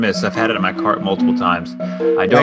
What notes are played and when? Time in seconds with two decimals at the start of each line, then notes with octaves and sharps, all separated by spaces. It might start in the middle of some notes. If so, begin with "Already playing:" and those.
0.14 F#3
0.35 E4
0.55 F#3
0.76 E4
0.97 F#3
1.18 B3
1.38 F#3
1.59 F#3
1.80 F#3
2.00 E4 A#4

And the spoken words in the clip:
missed. I've had it in my cart multiple times. I don't